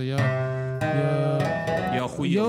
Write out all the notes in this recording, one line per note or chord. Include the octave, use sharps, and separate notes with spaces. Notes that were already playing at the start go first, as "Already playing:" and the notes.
C3
D#3
F#3
E3
E3
F#3